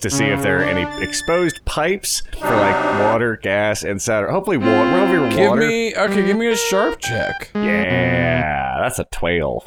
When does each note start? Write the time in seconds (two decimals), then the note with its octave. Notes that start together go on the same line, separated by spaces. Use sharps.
0.11 C#3
0.57 D4
0.90 A6
2.41 C3 F#3 G3 D4 D#4
4.61 C4 F4
6.07 G3
6.51 A#4
7.04 G5
7.55 G#3
7.90 B2